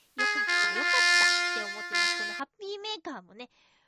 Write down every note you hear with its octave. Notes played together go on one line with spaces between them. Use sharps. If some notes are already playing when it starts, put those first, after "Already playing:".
G#4
F4
F4
F4